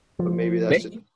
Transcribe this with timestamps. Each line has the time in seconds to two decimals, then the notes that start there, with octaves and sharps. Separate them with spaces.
0.19 F3